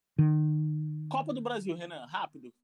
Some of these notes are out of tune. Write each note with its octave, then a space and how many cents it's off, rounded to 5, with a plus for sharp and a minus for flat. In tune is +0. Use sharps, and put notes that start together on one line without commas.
D#3 -30